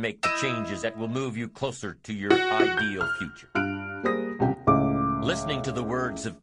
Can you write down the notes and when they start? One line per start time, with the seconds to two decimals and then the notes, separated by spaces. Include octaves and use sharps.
0.23 E4 D#5 E6 G6
2.30 F#4
2.60 F#4
2.77 G6
3.01 F6
3.55 G2 F5 F6 F#6 D7
4.03 G3 A#3 G#4 C5 D#6 A#6
4.39 D#1 C2 C#3 G4 G5
4.67 C#2 A2 D6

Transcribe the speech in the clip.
make the changes that will move you closer to your ideal future. Listening to the words of